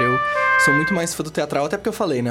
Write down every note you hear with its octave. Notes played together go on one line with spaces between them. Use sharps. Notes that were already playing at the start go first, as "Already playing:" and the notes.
Already playing: D5
C5